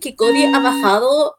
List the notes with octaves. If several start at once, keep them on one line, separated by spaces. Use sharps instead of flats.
C#4 B4 A#5